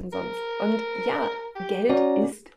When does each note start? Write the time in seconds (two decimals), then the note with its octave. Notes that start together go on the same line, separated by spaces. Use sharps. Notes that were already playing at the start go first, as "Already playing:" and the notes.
0.13 A#4
1.56 G4
1.90 C#4 F#4 D5 A#5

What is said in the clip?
umsonst. Und ja, Geld ist